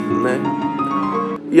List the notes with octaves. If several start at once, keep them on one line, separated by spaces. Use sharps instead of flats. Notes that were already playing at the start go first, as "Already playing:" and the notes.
Already playing: A#2 G#3 C#6
A#2
G#3
C#3 A#5
C#3 A#5
C#3 D#6
G3 C#6
C6
A#3 C#6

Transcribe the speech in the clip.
né? E